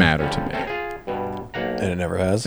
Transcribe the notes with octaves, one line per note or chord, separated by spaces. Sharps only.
D3 F3 G3 C#4
A3 C4 C#4 A4 A#4
F4 G#4
G2 B2
B1 A#3 F#5 A#5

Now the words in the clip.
matter to me. And it never has.